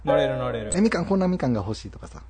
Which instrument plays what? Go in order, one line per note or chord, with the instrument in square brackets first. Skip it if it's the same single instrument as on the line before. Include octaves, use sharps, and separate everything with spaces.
[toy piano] D4 C5 C#5 D#5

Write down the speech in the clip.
乗れる乗れるえ、みかんこんなみかんが欲しいとかさ。